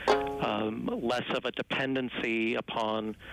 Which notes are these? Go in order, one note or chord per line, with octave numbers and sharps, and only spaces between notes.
C#3 G#4 C5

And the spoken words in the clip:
um, less of a dependency upon